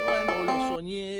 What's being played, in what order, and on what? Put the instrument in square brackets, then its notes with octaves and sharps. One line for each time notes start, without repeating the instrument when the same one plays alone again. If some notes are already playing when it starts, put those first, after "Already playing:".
Already playing: [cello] D5
[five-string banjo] A4
A4
C4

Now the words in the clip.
bueno, o lo soñé,